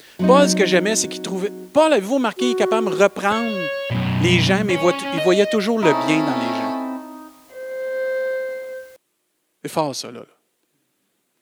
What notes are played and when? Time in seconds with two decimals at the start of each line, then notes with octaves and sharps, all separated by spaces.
0.19 F#3 C4 D#4
2.37 F#4
3.32 C#5
3.91 F#2 B2
4.69 C#4 C#5
5.18 D#5
5.83 A3 C4 C#4 D#4 E4
7.54 C5